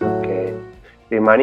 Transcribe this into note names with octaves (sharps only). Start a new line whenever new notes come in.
A2 F#3 A3 F#4